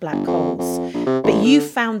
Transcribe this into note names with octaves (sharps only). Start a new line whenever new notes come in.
G1
F2
F2
A#1
C3
A1
D3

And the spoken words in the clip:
black holes. But you found